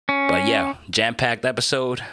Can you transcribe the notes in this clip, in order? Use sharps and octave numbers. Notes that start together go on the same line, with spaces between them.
C#4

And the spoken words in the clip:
But yeah, jam packed episode.